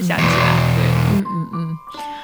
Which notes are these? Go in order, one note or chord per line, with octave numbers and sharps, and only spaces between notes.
E2 B2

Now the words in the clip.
想起来，对，嗯嗯嗯，